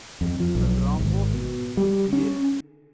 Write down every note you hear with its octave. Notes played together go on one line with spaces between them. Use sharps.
F2
F3
B1
G#1
B2
G3
C#4